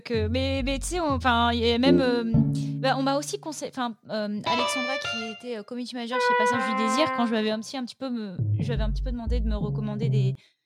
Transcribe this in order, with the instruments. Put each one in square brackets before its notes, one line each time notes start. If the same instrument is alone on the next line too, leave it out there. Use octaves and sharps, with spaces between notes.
[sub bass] F2
F#1
E2
[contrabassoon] F2
[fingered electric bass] D3 A3 C#4
[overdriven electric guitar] E4
D5
F5
[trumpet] B4
C4
[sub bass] G#2
C#3
G1
A1
C#3
C3